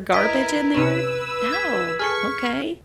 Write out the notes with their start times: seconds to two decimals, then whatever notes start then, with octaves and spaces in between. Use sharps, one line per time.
0.12 E4 A#4 B4 D#5 G#6 B6 D7
0.74 C3 C4 C#4 B4 E6
1.53 G#6 B6
1.99 G#4 A4 C#6 F6 C#7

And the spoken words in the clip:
garbage in there? No. Okay.